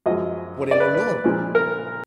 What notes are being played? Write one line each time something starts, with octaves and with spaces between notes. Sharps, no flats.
F#2 F3 G#3 D#5
D5
B4
B4
A#2 F3 G#3
A#4